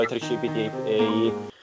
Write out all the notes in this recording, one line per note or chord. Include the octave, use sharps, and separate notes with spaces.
D#3 D#4
D#3 D#4
C3 C4
A#2 A#3
G#2 G#3